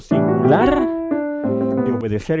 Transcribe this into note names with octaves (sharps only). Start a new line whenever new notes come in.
A2 E3 G3 D4
F#4
G4
F#4
E4
D4
A2 G3 C4
C4
C4
B3